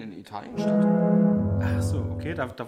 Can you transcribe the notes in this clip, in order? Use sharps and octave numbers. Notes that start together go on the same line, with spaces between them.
E3 F3 G#3
G1 E2